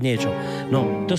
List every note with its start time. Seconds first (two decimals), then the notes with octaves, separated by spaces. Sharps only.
0.16 C#3 G3 C#4 A#4 C#5
0.44 G4 A#4
0.74 G#2 D#3 G3 A#3 D#4